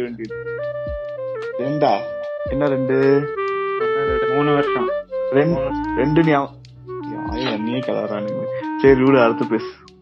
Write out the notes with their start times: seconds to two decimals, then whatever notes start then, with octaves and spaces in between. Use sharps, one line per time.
0.30 A#4
0.45 A#4
0.58 D5
0.73 D5
1.18 C5
1.36 A4
1.44 A#4
1.53 C5
1.61 D5
2.39 D5
2.49 C5
2.92 A#4
3.07 A4
3.21 A4
3.36 G4
3.80 A4
4.57 A4
4.67 G4
4.79 F#4
4.89 D5
5.11 C5
5.55 C5
5.70 D4
5.85 D#4
5.99 D4
6.87 F#4
7.01 D4
7.15 D#4
7.31 D#4
7.45 D4
7.58 D#4
7.74 D5
8.18 C5
8.61 D#4
9.06 D4
9.49 D#4
9.59 F#4